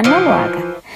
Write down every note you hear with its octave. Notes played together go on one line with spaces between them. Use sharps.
E3 F3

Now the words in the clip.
No lo haga.